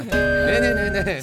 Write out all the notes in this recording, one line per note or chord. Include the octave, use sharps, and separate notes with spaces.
D#1 C#2 G#3 B3 D5 G6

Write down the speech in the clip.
ねえねえねえねえ。